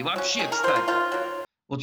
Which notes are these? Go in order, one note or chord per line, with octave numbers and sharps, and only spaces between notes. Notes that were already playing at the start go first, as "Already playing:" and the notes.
Already playing: F4
F#3 C#4
D#3 G#4
A#4
F#3 A#3 C5
F4
D#3 F4
F#3 A#3